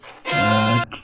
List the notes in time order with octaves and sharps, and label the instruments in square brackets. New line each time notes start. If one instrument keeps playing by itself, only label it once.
[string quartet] F4 C5